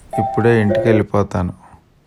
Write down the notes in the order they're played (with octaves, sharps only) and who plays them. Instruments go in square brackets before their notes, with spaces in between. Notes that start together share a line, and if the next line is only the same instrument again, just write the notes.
[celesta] E5 G5
F4 C5 C#5 E5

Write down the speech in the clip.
ఇప్పుడే ఇంటికి వెళ్ళిపోతాను.